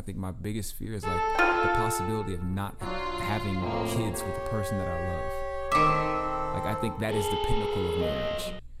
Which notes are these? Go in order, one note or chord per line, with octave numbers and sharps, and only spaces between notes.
A4
F4 G5
F#3 D4 F4
F2 A2 A#3
G4 C#5
D#3 C4 A4 E5 D6
G#4 A4
F#3 D#5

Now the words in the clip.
think my biggest fear is like the possibility of not having kids with the person that I love. Like I think that is the pinnacle of marriage.